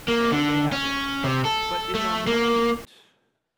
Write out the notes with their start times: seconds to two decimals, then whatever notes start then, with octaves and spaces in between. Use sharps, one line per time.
0.08 A#3
0.32 D3
0.72 C#4
1.24 C3
1.45 A4
1.95 A3
2.27 A#3